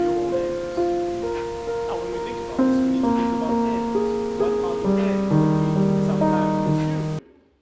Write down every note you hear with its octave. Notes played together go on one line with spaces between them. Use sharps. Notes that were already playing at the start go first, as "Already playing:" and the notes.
Already playing: F4
C5
F4
A#4
A#4
A#4
C4
A#3
A#3
G#4
G#4
G3
D#3
G3
D#4
D#3